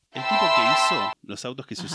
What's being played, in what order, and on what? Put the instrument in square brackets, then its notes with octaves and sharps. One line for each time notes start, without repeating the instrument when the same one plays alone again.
[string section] E5 G5 A5 B5 C6 E6